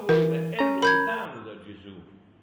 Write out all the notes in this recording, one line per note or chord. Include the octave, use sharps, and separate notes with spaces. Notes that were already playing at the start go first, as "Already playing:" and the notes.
E3 A#4
C#4 A#5
A#4 B5 G6 G#6